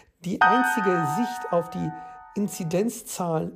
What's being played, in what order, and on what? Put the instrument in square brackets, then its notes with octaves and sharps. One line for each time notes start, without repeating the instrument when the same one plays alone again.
[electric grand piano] F#5 A5 A#5 D#6 F#6 G6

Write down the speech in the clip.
die einzige Sicht auf die Inzidenzzahlen